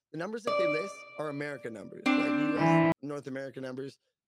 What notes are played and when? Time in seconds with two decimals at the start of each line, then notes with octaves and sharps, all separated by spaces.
0.47 D5
2.06 C4 D4
2.58 E3